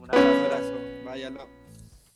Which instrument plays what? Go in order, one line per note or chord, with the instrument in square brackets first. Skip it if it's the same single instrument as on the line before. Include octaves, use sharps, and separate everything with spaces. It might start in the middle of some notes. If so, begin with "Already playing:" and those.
[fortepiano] B3 C#4